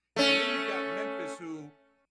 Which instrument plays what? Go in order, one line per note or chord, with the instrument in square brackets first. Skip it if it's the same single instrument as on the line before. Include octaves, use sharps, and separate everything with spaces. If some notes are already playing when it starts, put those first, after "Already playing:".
[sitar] A3 C#4